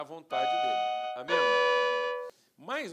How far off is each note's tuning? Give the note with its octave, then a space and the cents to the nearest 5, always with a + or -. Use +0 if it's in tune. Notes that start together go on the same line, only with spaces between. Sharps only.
D#5 +0 F#5 +0
B4 +0 D5 -40